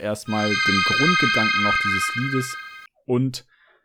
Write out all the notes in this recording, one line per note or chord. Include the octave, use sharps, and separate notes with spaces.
D#6 G6 C7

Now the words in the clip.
erstmal dem Grundgedanken noch dieses Liedes und